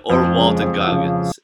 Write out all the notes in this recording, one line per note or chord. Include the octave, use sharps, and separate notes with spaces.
F2
C#3 G#3
F2
C#3 F3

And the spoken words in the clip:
or Walter Goggins